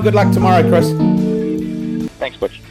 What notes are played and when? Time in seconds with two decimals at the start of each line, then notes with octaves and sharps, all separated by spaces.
0.01 A2
0.21 F#3 A#3 A#4
0.41 A2 G#4
0.61 F#3 A#3
0.80 D#3 A4
1.00 F#3 A#3 D#4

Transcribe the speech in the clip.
Good luck tomorrow, Chris. Thanks, Butch.